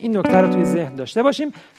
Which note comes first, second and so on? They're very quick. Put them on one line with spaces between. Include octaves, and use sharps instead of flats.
D4 B3 F#3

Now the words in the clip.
این نکته رو توی ذهن داشته باشیم.